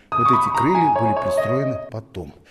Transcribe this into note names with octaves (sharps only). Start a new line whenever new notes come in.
D#6
C#6
B5
A#5
G#5
C#5
C#5
D#5